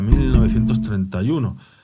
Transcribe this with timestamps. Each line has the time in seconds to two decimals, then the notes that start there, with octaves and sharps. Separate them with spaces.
0.12 D#4
0.34 A3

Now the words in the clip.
1931,